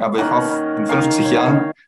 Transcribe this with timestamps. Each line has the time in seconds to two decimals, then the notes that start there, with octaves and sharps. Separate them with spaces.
0.18 D#3 A#3 C#4 F#5
0.89 D#3 A#3 C#4 F5
1.25 C#5